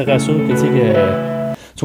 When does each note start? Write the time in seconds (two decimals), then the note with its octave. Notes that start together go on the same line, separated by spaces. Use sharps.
0.07 C#3 A3 C#4 E4 A4
0.39 A4
0.51 F#4 B4
0.90 C#5
0.94 B4 E5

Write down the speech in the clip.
rassure que tu sais que. Tu